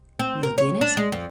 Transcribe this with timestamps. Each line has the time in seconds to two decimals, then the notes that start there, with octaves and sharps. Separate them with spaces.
0.19 C4
0.43 A#4
0.58 C#5
0.81 D4
0.97 G#3
1.12 F2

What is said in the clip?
¿Lo tienes?